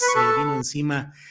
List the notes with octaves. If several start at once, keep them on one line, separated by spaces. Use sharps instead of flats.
B4
C#6
A4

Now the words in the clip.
se le vino encima